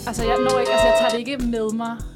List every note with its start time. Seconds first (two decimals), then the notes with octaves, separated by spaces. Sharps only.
0.23 G#4 C5
0.66 E5 A#5